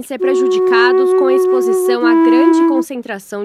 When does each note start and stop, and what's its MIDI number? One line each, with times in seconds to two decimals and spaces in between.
0.20 1.94 66
2.01 2.79 64